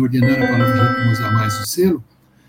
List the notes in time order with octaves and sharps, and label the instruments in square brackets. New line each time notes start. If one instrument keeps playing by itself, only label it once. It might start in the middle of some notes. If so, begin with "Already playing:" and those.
[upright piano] C4 [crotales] B6
[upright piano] B3 [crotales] G6
[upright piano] C4 [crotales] E6
[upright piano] B3 [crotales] E6
[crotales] B6